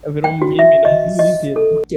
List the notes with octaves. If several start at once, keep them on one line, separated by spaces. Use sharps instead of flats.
G5
F#4
E5
D#5
D#5
A4